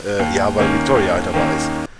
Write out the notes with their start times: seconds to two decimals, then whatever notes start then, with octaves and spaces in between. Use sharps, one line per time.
0.19 D#2
0.58 D#3 A#3 C#4
0.95 D#2
1.34 D#3 A#3 C#4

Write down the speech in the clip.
äh, ja, weil Victoria halt dabei ist.